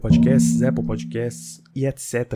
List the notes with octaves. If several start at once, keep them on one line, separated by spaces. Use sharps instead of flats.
E3 A#3